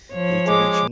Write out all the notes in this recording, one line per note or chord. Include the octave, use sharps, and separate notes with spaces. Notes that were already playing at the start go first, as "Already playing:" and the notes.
F3 C#5
G#3 D6